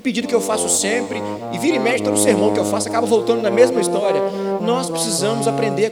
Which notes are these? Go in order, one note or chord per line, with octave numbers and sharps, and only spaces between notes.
G2
F2
G2
G#2
A#2
C3
G#2
G#2
A#2
A#2
F3
G3
G3
F3
E3
C#3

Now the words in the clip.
pedido que eu faço sempre, e vira e mexe, todo sermão que eu faço acaba voltando na mesma história. Nós precisamos aprender a